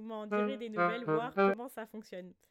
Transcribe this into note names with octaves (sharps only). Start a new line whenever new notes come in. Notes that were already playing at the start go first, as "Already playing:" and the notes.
G#3
F3
D#3
G3